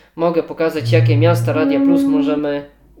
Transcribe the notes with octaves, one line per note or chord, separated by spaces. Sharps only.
A#2
C#4